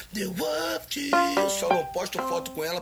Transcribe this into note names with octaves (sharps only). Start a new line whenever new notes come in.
F4
G3
G5
C4